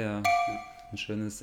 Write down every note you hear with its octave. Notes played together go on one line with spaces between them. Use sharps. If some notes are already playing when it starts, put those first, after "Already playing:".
F5 F#5 D6 C#7 D7